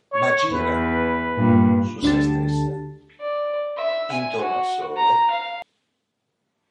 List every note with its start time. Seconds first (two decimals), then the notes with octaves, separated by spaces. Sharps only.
0.12 C#5
0.51 E2 B4
1.37 G2 A#2
2.03 D2 D3 G3 A5
3.21 D5
3.77 E5
4.12 G#5
4.42 F#4
4.97 A#5
5.31 F5